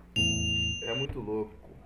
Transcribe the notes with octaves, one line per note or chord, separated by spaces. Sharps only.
E2 A2 F7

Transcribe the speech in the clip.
é muito louco.